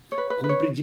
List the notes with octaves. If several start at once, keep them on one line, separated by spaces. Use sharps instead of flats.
C#5
B4
B4
B4
C#5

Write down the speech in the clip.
compre de